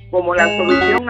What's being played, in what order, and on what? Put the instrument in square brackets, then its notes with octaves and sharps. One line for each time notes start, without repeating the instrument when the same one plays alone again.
[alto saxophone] G#3 [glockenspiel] C#7 E7 F7
[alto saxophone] C#4 [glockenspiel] D#6 F#6 B6
[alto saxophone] F#4